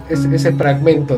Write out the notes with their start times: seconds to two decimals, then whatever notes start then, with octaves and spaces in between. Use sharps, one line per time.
0.14 C#3 C#4